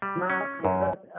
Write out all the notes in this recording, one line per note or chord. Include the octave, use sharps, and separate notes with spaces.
G3
C#4
F#2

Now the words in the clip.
مع قيادات